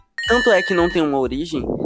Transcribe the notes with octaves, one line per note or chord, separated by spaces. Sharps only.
A#6
F#7
A6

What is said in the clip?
tanto é que não tem uma origem,